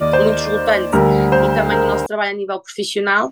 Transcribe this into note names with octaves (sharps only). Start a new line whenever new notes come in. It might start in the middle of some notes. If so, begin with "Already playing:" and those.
Already playing: D#2 D#3 A#3 D5 D#5
C5
D2 D3 G3 A#4
C5
A#4